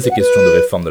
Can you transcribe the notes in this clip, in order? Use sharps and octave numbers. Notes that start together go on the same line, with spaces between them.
B4
F#5
B4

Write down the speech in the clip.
ces questions de réforme de